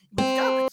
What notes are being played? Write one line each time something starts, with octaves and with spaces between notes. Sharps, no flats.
C4